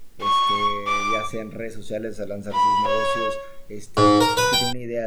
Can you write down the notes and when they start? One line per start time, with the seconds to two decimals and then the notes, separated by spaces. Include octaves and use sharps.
0.23 C#6
0.87 D6
2.52 B5
2.87 C#5
3.97 G#2
4.21 A#4
4.37 B4
4.53 G5